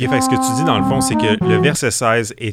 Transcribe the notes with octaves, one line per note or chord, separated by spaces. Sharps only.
C4
D#1 G3 C#4
A3 A#3 D#4
E3 F3 G#3 F#4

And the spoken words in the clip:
Okay, fait, ce que tu dis, dans le fond, c'est que le verset 16 est